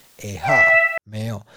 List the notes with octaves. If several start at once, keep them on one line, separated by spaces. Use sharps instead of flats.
G5
E5